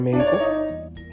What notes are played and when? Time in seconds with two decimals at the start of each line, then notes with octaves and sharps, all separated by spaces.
0.13 D4
0.20 C#5
0.26 D5
0.33 C#5
0.40 D#4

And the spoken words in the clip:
médico,